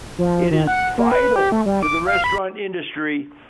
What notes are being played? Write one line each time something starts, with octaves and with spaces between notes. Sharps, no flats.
F3
D#3
F#5
A#3
B4
G4
A3
G3
D6
F5
B5